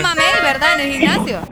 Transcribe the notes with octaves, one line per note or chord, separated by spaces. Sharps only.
C#5 D#5
D#5 F5
D#5 F5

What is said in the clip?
mamey, ¿verdad? En el gimnasio.